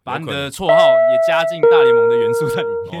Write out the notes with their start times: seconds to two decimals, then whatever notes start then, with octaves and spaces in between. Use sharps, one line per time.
0.69 E5
1.63 A#4